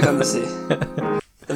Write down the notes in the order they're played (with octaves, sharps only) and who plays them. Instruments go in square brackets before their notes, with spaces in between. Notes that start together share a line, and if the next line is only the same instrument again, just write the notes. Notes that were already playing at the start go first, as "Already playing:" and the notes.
Already playing: [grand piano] F3 G#3 C4 D#4
D#3 G#3 D#4